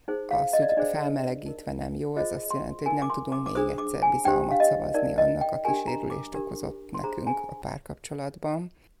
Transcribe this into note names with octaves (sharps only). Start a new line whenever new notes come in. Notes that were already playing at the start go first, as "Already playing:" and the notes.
D#4 G#4 C5
F5
D#5
D5
D#5
D4 G#4 C5 D5
D#4 A#4
F4 G#4 C5 D#5
C6
D#4 A#4 G#5
D6
C6
D6
D6
D4 G#4 C5 D#6
D6
G#5
D4 G4 C5 G5
F5
D#5
D#4 A#4 D5
D#5
G5
D4 G4 A#4 G#5
A#5
D6
D4 G4 A#4
C6
D4 G#4 C5 A#5
G#5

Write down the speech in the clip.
Az, hogy felmelegítve nem jó, ez azt jelenti, hogy nem tudunk még egyszer bizalmat szavazni annak, aki sérülést okozott nekünk a párkapcsolatban.